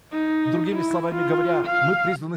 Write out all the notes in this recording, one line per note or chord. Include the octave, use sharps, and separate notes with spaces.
D#4
E4
F4
F5